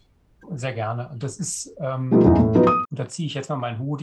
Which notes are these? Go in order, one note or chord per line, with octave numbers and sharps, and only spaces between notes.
F3 G3 A3 B3 D#4 F4
F#1 E2 E3 D#4
A2
F3 F#3 B3 D#4 B4
D#6